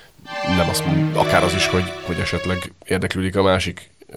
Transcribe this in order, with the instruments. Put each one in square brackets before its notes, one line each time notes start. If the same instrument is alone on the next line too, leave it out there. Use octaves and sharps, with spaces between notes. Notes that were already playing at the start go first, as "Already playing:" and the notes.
[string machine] D5 G5 A5 C6
D#3
E4 F#4 D5 E5 D6
C#5